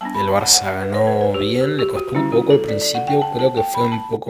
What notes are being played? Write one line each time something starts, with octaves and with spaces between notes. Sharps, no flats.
G3 B3 D4 A5
B5
A5
F#5
F#5
E5
B4
C#5
B4
B4
G4
G4
G4
F#4
D3 G3 C#4 E4
F#4
A4
D5
D5
F#5
G5
A5
A5
G5
B5
A5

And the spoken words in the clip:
El Barça ganó bien, le costó un poco al principio, creo que fue un poco